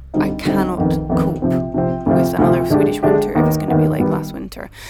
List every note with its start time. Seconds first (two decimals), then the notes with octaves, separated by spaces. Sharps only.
0.14 D3 G3 C4 D#4
0.45 D3 G3 C4 D#4
0.78 F2 D#3 B3
1.09 F2 D#3 B3
1.42 C3 F3 C4
1.74 C3 F3 C4
2.06 D2 C3 F3 C4 F4
2.38 D2 C3 F3 C4 F4
2.70 D3 G#3 D4 G4
3.03 D3 G#3 D4 G4
3.35 D#2 D#3 B3 D#4
3.68 D#2 D#3 B3 D#4
3.99 D#3 G3 B3